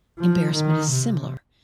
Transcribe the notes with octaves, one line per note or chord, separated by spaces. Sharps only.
F3
D#3
C3